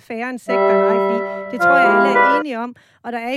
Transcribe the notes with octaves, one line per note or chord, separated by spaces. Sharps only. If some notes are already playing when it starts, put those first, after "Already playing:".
G3 E5
F3 F4 F5
G#3 E4 G4
B4 D5